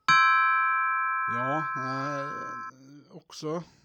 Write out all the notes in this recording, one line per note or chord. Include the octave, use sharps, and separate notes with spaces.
C6 E6 G6 G#6 D7